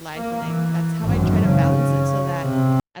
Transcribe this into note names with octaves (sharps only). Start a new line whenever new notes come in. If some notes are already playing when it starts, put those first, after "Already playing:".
A#3
E3
G#1 F#2
C#3
C3